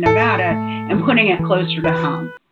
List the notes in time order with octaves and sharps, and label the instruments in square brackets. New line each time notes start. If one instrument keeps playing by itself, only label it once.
[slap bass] A2 [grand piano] A4
[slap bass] A3
E3
E3
[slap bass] E3 [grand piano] B4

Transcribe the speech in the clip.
Nevada and putting it closer to home.